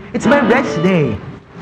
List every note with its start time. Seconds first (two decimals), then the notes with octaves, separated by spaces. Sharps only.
0.23 E3 A#3 B3 C#4 D#4 E4
0.60 A4 D5